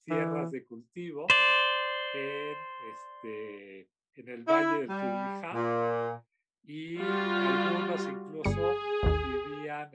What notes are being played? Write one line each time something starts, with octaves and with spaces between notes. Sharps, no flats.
E3
C5 D5
E4
G3
A#2
G3 F4 F#4
G1 G3 G#4 C#7
A1 D#2